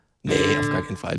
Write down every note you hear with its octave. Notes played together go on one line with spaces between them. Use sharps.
D3